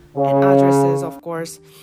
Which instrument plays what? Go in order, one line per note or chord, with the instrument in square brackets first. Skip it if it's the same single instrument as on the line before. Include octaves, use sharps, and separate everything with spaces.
[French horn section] C#3